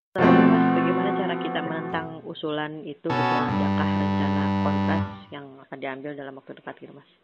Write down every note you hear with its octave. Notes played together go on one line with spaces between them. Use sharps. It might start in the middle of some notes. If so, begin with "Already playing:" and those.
B2 F3 A3 C4
B2 C#4 A4
G2